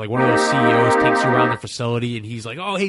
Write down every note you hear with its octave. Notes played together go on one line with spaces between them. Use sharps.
A#3 C4 D#4 G4